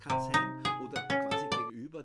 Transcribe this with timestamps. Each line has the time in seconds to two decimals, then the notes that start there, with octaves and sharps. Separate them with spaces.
0.10 C3
0.34 D#4
0.65 G#4
0.96 F#5
1.10 C#4
1.31 A4
1.52 D5